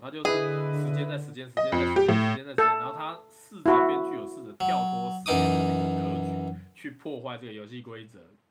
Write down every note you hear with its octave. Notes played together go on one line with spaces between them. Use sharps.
D3 E4 G#4 B4 D#5
D#5
F2
G4
A2
A4
E4 F#4
F#3
F#2 E3 D#4 D6 D#6